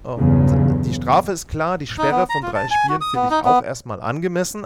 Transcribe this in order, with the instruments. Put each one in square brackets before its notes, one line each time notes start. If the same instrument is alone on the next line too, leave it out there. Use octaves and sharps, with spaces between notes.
[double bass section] B1 E2 G2 C#3
[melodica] D#4
B3
A#5
F4
A5
G#5
F#4
D#6
B3
D#4
B3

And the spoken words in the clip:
Ähm, die Strafe ist klar, die Sperre von drei Spielen finde ich auch erstmal angemessen.